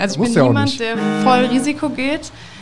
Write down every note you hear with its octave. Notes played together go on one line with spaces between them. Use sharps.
D#3 G#3 F#5